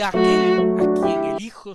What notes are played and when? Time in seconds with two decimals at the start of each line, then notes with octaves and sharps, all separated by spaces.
0.14 F#3 A3 F#4
0.58 F#3 A3
0.80 D4 F#4
1.02 E4 G4